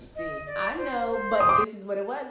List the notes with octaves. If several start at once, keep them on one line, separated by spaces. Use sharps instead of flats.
D#5
D5
C5
C5
D#6
D6